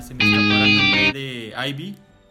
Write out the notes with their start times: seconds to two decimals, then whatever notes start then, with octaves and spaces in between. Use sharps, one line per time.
0.20 G#2 G#4
0.35 G#4
0.50 G4
0.65 G#4
0.78 G2 G4
0.93 D#4